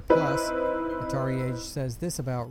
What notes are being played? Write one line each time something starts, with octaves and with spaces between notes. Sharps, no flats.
C4 D#4 E4 B4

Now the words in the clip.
Plus. Atari Age says this about